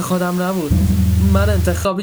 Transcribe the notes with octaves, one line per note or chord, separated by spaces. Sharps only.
E2 G#2 F#3 G3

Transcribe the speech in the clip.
خودم نبود. من انتخابی